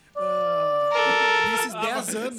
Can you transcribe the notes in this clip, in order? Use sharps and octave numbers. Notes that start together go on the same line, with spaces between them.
D5
A4 A#4